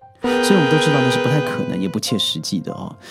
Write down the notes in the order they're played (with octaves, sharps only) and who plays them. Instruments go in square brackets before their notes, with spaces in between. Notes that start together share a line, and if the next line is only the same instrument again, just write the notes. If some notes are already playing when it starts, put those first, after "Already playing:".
[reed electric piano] B3 [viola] G#4 G5 [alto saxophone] A#4 [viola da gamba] B4